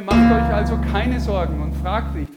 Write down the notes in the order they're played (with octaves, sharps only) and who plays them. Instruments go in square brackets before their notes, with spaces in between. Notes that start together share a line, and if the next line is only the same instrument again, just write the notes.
[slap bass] C#2 E3 [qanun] A#3